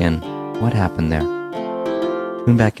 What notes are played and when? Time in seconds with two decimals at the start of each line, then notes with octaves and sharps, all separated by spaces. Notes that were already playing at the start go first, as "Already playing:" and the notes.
Already playing: F4
0.22 D3 G3 D4
0.54 F4
1.20 F4
1.52 F3 A3 C4
1.86 E4 G4
2.02 F4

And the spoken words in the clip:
in. What happened there? Tune back